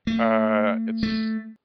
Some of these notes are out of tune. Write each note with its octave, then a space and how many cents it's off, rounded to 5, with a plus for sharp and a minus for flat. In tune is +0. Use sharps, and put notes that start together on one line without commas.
A3 +40
A3 +5